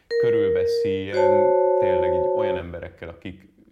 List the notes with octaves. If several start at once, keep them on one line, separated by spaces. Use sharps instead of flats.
A#4
F#4 C5 C#5 A5